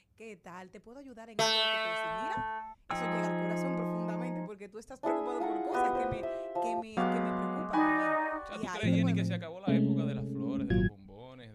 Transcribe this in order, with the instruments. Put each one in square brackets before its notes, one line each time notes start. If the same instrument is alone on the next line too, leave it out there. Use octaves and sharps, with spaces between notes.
[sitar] A3
[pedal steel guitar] F3 D#4 G#4 G5 E6
[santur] D4 E4 G#4 E5
F4 F#5 A#5 C#6
B3 G4 D#5 C6
C5
E5
F3
[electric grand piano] F#3 B3 F5 [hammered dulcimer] G#3 F#4 G4
[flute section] D#4 [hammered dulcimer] F#4 D5 [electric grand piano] G5 G#5 B5
[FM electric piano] A2 F3 C4
C3 G#3 A3 C#4
G#1 A#2 F#3 F4 G#6